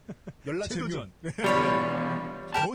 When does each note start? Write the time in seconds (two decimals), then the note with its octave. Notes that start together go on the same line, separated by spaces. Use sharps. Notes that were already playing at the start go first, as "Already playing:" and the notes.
1.44 E2 B2 G3 F4 C#5 B5
2.54 G4 A#4 G5 A5